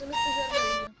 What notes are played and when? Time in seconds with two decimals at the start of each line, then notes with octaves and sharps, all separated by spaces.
0.13 A#5
0.52 D5